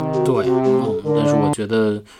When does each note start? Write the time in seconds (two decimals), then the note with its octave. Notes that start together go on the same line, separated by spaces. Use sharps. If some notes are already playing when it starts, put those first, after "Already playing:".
Already playing: C3 D#3
0.14 G4
0.17 F#4
0.34 G4
0.44 C3 F#4
0.64 G4
0.84 A4
1.05 D3 A#4
1.25 D5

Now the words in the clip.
对，嗯，但是我觉得